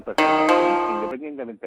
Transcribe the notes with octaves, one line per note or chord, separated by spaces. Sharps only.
D#3
F3